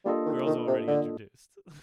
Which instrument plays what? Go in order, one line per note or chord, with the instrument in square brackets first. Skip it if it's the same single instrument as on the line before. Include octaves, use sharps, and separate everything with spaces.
[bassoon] G3 [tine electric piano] A#3 D4 F4 A4 D#5
[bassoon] D#3
D#3
C3
D3